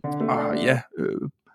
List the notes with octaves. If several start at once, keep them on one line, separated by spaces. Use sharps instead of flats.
D3
A3
D4
A3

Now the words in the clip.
og, ja, øh,